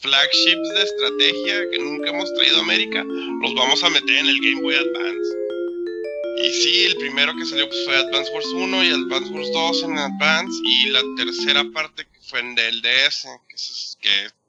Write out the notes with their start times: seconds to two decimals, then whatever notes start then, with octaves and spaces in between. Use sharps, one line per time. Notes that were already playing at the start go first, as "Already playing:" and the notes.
0.16 C5
0.33 E4
0.52 D#5
0.70 G#4
0.90 G#4
1.08 D4
1.26 C5
1.44 F4
1.63 A4
1.81 D4
1.99 D5
2.18 F4
2.37 E4
2.54 A3
2.74 A4
2.92 C#4
3.10 F4
3.29 A#3
3.47 G#4
3.66 D4
3.84 G4
4.02 C#4
4.20 C#4
4.39 E4
4.57 B4
4.76 F4
4.95 F4
5.13 G#4
5.31 C5
5.50 F4
5.68 F4
5.87 A4
6.04 D5
6.24 F4
6.41 F4
6.60 A#4
6.79 G#4
6.97 B3
7.16 B3
7.34 E4
7.52 C#5
7.71 F4
7.88 E5
8.07 A4
8.26 A4
8.44 C4
8.62 C4
8.81 F4
8.99 F#4
9.17 G#3
9.37 B4
9.55 C#4
9.73 D#4
9.92 G3
10.10 G3
10.29 B3
10.47 E4
10.65 A3
10.84 G#4
11.02 C4
11.21 F4
11.39 A3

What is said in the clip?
flagships de estrategia que nunca hemos traído a América, los vamos a meter en el Game Boy Advance. Y sí, el primero que salió pues fue Advance Wars 1 y Advance Wars 2 en Advance y la tercera parte que fue en el DS, que, es- que